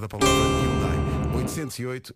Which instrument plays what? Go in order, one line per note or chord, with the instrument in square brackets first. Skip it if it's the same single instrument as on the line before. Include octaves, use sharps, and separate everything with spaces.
[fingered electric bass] D#1 C#2 C#4 [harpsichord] G4 C5